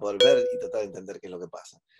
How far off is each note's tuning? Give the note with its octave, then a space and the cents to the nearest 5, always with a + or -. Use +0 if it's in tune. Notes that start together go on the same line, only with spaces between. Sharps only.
B4 +15